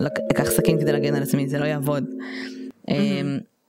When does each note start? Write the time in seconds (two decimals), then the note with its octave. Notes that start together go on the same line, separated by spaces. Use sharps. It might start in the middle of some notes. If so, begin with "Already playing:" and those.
0.02 D#5
0.10 A3 C#5
0.23 F4 C5
0.35 A#4
0.44 F4 A4
0.60 A3 F#4
0.77 F4
0.95 A3
1.12 C4
1.28 C4